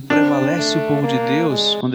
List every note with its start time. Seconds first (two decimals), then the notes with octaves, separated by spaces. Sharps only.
0.10 C4 D4
0.57 A3
1.03 A#3
1.49 G#3